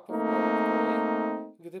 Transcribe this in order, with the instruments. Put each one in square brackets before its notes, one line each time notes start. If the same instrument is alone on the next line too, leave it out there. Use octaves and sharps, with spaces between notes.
[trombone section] A3 A#3 C4 D#4